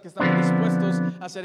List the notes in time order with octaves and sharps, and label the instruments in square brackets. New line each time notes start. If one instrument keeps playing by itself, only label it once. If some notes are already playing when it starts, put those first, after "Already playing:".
[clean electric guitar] D3 F3 G#3 B3 C4 D4